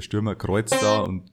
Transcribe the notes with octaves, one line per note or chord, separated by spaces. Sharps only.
C4